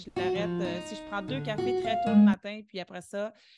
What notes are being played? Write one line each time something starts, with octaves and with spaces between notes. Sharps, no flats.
F#4
F3
D#4
D3
F#4
F5
G#3